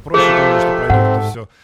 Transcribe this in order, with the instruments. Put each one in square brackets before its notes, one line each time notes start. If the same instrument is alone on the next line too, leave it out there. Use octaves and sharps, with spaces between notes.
[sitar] C3 A3 [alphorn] F3 [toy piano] G#4
[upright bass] G#2 [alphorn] C4 [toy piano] F#5